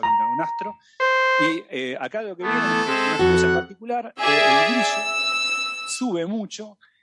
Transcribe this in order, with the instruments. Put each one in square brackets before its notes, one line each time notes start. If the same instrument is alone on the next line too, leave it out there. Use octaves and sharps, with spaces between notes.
[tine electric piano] A#5
[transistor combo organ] C5
[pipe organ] E3 A3 B3 [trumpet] A4
[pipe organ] G#3 C4 E5
[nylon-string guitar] F2 F#4 [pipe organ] F#5
[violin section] G#4 D5 E5 E6
E6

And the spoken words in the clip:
al mirar un astro. Y eh, acá lo que vieron es que una estrella en particular, eh, el brillo sube mucho